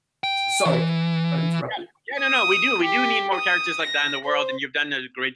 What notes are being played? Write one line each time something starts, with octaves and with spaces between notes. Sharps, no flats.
G5
E3
D#6
G4
D#6
A#6
C5